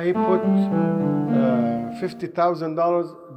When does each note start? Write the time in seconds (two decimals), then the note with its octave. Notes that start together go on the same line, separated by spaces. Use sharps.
0.15 A3
0.43 G3
0.72 E3
1.00 D3
1.28 A#3